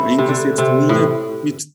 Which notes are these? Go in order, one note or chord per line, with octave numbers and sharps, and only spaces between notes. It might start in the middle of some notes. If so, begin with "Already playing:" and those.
Already playing: B2 A3 C4 E4
C3
D3
C3
A2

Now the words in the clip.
eingesetzt wurde, mit